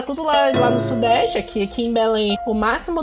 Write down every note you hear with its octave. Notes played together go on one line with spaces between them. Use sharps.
E5
A2 C#3 F4 E5
F5
F5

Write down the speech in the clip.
tudo lá, lá no Sudeste. Aqui, aqui em Belém. O máximo